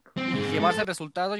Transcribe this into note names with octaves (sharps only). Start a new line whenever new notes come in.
C4
G#2 G#3
A4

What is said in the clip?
y llevarse el resultado.